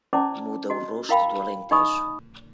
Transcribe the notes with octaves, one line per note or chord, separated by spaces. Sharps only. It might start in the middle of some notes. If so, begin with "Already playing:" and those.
C#4 E4 C5 D5 A5 D6
F#4 D#5
E4 A#4 F5 G5 B5
D#4 D#5 B5 C#6 D#6